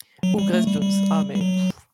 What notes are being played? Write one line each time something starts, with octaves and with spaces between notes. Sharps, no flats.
F#3
G3
A3
G3
G3
G3
F#3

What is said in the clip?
ou Grace Jones. Ah mais pff,